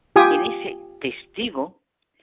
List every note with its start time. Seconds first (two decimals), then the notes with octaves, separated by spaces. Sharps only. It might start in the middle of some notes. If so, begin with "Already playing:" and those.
0.16 F4 G4 G#5 D#6